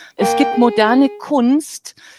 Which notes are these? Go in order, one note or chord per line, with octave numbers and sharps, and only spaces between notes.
A#3 G5
G#4